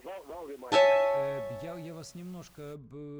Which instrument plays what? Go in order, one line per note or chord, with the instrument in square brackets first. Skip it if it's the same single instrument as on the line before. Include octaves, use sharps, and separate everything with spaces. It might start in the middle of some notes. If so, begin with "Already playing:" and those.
[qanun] C#5 E5 G#5 A5